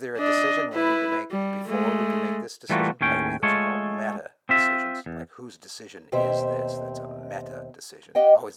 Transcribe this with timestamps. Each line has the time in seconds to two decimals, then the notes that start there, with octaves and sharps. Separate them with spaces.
0.18 D4 D#5
0.74 E4 B4
1.31 G3
1.67 G#3 A3
2.70 E3 G3 A3 A#3 F4 F#4
3.01 D#2 A2 C#4 G5
3.43 G#3 A3 F4 C#5
4.49 C4 F4 E5
5.06 E2
6.12 D#2 B2 C4 G4 C5 E5
8.15 G4 D#5 F#5 G5